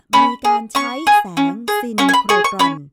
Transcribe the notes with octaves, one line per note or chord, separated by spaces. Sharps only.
C#4 B5
G#4
C#4 C#6
G#4
C#4
G#4
C#4 C#6
G#5
B5
G#4 C#6
C#6
C#4 B5